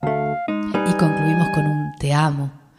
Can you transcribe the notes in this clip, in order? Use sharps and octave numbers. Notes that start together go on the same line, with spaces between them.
D2 A3 F5
G#3 D#4
G3 D#4 B4 G#5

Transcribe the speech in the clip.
Y concluimos con un te amo,